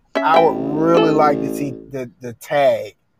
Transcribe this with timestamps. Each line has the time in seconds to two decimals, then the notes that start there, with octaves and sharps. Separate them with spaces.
0.15 C#4 E5
0.34 A1 E5 G5
0.94 D4 A4